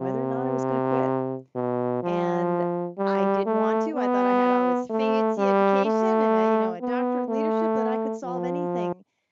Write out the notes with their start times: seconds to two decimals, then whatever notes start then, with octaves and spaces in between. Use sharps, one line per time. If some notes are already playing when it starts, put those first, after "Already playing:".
Already playing: C3
1.55 B2
2.03 F3
2.98 G3
3.46 A3
3.95 B3
4.90 A3
5.38 G3
5.85 A3
6.81 B3
7.29 A3
8.24 F3